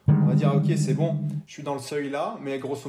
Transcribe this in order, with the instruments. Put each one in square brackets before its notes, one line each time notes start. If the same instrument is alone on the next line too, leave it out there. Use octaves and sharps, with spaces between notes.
[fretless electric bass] D3 D#3 G3 G#3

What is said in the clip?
on va dire ah, ok c'est bon, je suis dans le seuil là, mais grosso